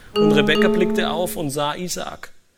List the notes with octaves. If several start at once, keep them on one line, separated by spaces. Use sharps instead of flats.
G#3 G#4
A3 G#4